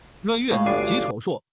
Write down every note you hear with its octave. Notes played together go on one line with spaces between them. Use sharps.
A2 G#3 F#4 F5
G1 D4 D5 G#5 D6 C7